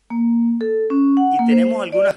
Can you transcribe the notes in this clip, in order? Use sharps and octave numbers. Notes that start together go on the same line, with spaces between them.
A#3
A4
C#4
F#5
A#3
C5
D5